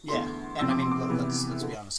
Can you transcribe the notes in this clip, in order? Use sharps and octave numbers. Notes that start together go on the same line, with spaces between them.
E2 D3 A3 C6
E2 C3 F3 C4 E6
D6
C6
D6
C3 E3 B3
D3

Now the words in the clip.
yeah, and I mean, let, let's let's be honest.